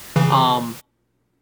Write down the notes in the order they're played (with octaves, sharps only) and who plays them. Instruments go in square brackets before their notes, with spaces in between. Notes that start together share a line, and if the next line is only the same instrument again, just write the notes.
[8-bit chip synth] C#3 E3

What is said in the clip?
Um,